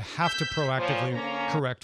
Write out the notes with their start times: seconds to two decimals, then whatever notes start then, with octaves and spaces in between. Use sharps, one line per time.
0.20 E6 G6 B6
0.77 A#2 F3 C5 C#5
1.13 D3 A#3 C#4 A#5